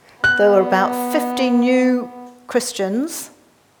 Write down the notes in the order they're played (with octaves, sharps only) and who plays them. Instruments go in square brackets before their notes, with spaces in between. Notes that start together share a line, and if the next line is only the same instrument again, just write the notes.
[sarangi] B3 [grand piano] F#6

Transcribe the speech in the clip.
There were about 50 new Christians,